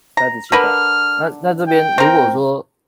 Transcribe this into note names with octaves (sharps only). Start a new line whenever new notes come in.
A#5
D3 A#4 B4 F6
G5
C4 A#4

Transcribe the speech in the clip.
男子气概。那那这边如果说，